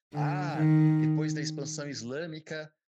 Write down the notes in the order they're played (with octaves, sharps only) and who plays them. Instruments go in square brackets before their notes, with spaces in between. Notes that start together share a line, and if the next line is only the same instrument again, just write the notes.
[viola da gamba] D3
D#3